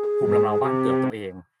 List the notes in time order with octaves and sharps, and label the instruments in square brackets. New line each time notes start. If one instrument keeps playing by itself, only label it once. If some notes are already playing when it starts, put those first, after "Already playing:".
Already playing: [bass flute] G#4
[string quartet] G#2
[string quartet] C3 [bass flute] G4